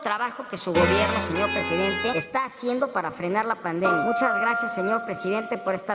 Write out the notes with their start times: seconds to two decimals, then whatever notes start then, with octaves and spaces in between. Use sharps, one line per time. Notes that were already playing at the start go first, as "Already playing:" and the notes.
0.75 F2 G3 B4 A5
1.35 G#4
3.84 F5 D6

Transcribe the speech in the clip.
trabajo que su gobierno, señor presidente, está haciendo para frenar la pandemia. Muchas gracias, señor presidente, por esta